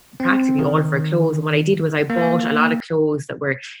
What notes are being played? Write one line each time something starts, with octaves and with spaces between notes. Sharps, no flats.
C4
D#3
A#3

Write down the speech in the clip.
practically all of our clothes. And what I did was I bought a lot of clothes that were